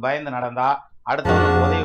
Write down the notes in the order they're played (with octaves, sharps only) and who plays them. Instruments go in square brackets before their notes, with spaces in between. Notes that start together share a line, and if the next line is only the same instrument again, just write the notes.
[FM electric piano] F2 [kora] F3 A#3 F#4 [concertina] D4 A5 [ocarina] G#4